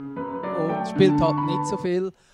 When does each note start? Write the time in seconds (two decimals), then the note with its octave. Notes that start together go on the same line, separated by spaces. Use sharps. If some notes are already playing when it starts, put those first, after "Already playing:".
Already playing: C#3
0.16 F#2 B4
0.43 F#3 D5
0.69 A3 G5
0.95 D3
1.09 A5
1.21 D3 C#6
1.38 B5
1.48 B3 A5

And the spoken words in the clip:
und spielt halt nicht so viel